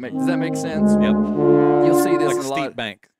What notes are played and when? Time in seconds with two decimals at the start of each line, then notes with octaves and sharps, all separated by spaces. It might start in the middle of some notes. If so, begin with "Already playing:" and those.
0.11 D#3 C4
0.72 D2 G#3
1.36 D3 F4